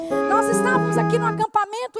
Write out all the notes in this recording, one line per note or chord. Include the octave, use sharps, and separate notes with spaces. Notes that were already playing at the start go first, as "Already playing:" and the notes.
Already playing: E4
C#4 G#4
C#4
G3
E3
E3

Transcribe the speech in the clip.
Nós estávamos aqui no acampamento